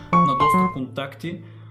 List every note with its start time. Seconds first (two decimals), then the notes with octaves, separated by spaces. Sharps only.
0.12 F3 C#6
0.40 C6
0.54 F#3